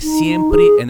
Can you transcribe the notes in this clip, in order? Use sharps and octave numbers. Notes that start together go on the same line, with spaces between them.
D#4
D#4
G#4